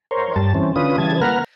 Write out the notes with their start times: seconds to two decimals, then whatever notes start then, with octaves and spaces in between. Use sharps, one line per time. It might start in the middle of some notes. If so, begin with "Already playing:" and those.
0.11 A#4 C5 C#5
0.36 G2 G3 A5
0.54 E3 C4 C#4
0.76 D3 C#4 F4 B4 D#6
0.98 C#3 E3 G3 A5 G#6
1.21 A#3 B4 F#5 A#5 F6